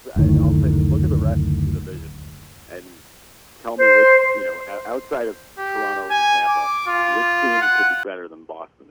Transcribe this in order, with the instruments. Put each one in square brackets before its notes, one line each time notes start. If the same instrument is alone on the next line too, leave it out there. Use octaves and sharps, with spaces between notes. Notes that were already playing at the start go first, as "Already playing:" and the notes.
[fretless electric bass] F#1 D2 A2 D#3
[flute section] C5
[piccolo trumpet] G4
G#5
D6
F4
F#5